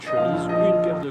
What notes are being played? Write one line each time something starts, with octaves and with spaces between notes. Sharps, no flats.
D#5
F3 F5
A#1
F3 D#5